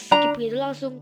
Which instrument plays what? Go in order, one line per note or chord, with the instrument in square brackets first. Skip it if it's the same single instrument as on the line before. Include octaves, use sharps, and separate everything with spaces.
[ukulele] D4 A#5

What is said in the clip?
skip gitu langsung